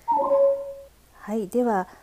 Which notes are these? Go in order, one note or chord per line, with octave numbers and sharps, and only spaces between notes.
A#5
A5
C#5
C6
C#5